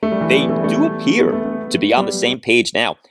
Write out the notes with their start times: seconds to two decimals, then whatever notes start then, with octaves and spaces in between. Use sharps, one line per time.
0.03 A3
0.12 G3
0.21 E3
0.30 G3
0.42 B3
0.49 A3
0.57 G3
0.64 A3
1.20 B3
1.32 A3
1.45 B3
1.97 G3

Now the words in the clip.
They do appear to be on the same page now.